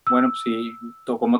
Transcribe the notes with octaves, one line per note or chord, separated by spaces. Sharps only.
E6